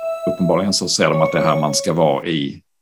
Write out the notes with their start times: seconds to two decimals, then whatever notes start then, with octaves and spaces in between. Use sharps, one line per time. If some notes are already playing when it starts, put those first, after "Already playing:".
Already playing: E5
1.13 C#5